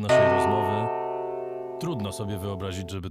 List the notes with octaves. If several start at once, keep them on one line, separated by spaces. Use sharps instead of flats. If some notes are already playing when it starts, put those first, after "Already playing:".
C3 A3 F#4 D#5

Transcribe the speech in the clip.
naszej rozmowy. Trudno sobie wyobrazić, żeby